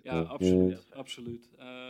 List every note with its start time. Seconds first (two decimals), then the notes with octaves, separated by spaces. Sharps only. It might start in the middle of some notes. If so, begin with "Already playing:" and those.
0.12 E2
0.41 F#2